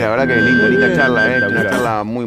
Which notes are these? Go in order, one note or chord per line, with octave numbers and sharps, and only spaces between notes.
E2 G6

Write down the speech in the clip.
la verdad que es lindo, linda bien. charla, eh, una charla muy,